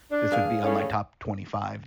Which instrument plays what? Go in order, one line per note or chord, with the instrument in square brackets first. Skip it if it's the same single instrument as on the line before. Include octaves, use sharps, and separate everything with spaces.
[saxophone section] D4
[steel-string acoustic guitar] G2 G#4 F5
[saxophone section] A2 C#4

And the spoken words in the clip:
this would be on my top 25.